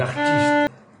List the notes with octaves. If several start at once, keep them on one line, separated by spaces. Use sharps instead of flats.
D4